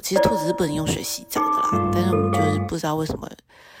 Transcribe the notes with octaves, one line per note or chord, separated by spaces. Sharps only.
E4 D5
D#4 G#4 D6
G2 A3 F4
A4
G#4 F5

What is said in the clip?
其实兔子是不能用水洗澡的啦，但是我们就是不知道为什么。